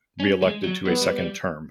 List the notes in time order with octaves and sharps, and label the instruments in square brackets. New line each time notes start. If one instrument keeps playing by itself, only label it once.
[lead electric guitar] C#4
G#3
F#3
[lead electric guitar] F#3 [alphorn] B3
[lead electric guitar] G3
G3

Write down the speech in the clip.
reelected to a second term.